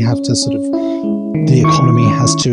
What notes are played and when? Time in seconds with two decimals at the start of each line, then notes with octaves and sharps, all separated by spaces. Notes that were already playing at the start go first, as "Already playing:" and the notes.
Already playing: C#4
0.12 C#4
0.42 C#4
0.73 E4
1.03 G#3
1.35 D#3
1.64 E4 C#6
1.95 C#4
2.26 E4